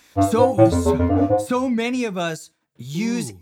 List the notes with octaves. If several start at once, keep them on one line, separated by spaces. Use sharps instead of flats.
G2
G#2
A2
F2
E2
F2
G2
F#2
G2
G#2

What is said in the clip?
So, so so many of us use Ooh.